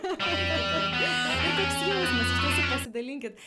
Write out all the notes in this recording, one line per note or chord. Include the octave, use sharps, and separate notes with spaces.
F2 G3
E2
B3
E2 C4
C#4
D4
C#4
E2
C4
F2 B3
A3
D4
C#4